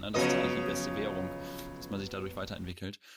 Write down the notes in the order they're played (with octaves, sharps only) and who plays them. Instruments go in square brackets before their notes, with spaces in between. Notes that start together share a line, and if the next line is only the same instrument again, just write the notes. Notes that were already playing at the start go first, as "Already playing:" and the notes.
[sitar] C#3 F3 D#5 [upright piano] F#3 B3 C#4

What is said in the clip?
Ne? Das ist eigentlich die beste Währung, dass man sich dadurch weiterentwickelt.